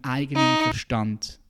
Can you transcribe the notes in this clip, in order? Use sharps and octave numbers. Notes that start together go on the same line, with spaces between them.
D#4